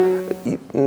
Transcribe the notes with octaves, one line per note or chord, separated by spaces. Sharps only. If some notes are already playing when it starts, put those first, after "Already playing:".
Already playing: F#3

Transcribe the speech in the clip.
и,